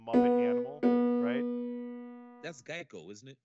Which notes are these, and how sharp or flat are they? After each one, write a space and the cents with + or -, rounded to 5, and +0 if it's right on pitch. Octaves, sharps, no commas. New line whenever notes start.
B3 -20
B3 -30